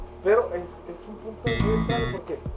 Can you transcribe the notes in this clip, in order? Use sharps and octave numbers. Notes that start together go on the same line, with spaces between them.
A#2
A1
B2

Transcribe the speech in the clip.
pero es, es un punto muy extraño porque,